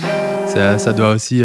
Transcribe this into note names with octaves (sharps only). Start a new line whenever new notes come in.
F3 G3 G4 D#5